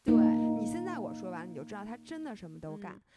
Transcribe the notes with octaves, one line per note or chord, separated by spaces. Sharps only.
A#3 D#4